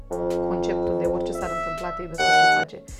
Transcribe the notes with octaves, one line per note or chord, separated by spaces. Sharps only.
F2
E5
D#2 F#5